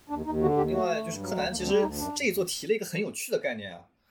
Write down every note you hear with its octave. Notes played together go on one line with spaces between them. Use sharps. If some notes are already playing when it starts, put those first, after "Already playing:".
D#2 D4
D#2 D#4
D3 F#4
D#2 G4
A3 F#4
A3
G2
F#3
D2 A3
D2 A#3
G3 C4
D2 D#4
F#2 D4
F#2
F#2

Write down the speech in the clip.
呃，另外就是柯南其实这一座提了一个很有趣的概念啊，